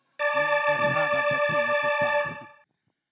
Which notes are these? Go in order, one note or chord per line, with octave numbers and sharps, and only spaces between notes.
D5 A5